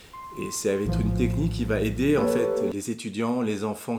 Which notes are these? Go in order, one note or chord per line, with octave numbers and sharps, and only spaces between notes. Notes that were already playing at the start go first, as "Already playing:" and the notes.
C6
A#1 A2 E3 F3
A#3 G4 A4 B4 C#5